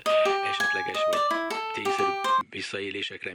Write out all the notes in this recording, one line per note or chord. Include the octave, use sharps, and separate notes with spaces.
D#5
G4
G#5
D#5
D5
E4
A4
G4
G4
C5